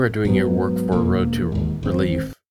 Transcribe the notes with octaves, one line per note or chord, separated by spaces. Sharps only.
G#2 F#3 B3
E1 A#3
D#2 G#2
G#1 C4